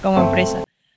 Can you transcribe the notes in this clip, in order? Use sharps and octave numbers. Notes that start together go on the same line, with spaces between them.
G1 A3 C4